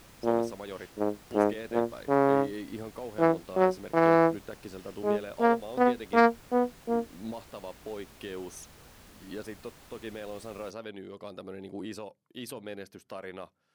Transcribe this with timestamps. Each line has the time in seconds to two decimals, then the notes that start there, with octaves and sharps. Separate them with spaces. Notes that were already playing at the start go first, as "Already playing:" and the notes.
0.24 A#2
0.98 G#2
1.35 G#2
1.72 A#2
2.08 C#3
3.19 E3
3.56 F#3
3.94 E3
5.04 G#3
5.41 A#3
5.78 B3
6.14 A#3
6.52 B3
6.88 A#3